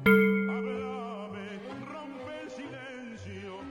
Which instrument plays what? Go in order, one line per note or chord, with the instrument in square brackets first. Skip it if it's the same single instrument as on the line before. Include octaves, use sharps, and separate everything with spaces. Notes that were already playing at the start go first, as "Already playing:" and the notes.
[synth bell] G3 A4 C7 C#7